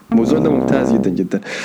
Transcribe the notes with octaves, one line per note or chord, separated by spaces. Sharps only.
C2 A#3